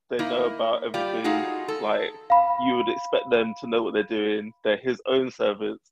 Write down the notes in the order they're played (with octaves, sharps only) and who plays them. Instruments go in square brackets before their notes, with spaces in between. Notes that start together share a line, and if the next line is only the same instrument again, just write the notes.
[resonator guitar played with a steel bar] A#3 D#4 E4
G3 F4 G4 D5
A3 D#4 F4 F#4 G#4
A4
[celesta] F5 B5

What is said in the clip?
They know about everything. Like you would expect them to know what they're doing. They're His own servants.